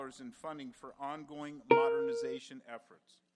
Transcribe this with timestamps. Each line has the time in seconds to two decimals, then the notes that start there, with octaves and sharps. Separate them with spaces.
1.71 A#4